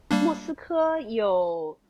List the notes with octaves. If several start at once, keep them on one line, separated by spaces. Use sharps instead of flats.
G3 A#3 D4